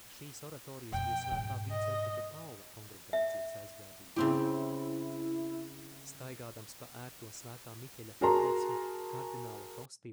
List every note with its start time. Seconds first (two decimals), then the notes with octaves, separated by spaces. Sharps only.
0.92 F2 B2 G5
1.31 G#2 B2
1.71 D#5
3.13 E5
4.16 C#3 C4 E4 G4
8.21 F#4 G#4 A#4 A5 A#5 C6